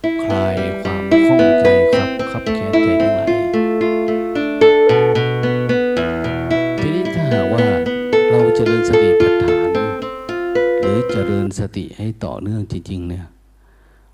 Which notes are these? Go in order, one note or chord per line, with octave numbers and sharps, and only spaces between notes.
E4
B3
G3
G3
E4
B3
B4
C4
C4
A3
E4
C4
F4
A3
F4
A3
D4
A4
B2
B2
B3
B3
E2
B2
E4
G3
E4
B3
B3
B3
A4
F4
F4
A4
F4
A4
C4
C4
F4
B4
C4
F4